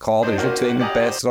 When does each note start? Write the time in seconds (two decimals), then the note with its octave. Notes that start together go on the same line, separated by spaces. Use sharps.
0.22 D4 D#4 C5
0.38 A#3 C#4 F4 F#4
0.69 F#5
0.80 G4 D5 F#5 G#5 A#5 D#6
1.02 C5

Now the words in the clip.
Kader ist nicht zwingend besser